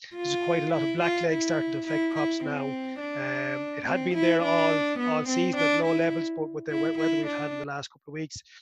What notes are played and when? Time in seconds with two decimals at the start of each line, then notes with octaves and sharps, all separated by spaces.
0.16 F4
0.73 E4
1.01 F4
1.30 E4
1.87 E4
2.15 E4
2.44 C4
3.00 D4
3.86 C4
4.14 E4
4.43 D4
4.99 B3
5.28 C4
5.56 D4
5.85 E4
6.70 E4
6.98 E4
7.27 D4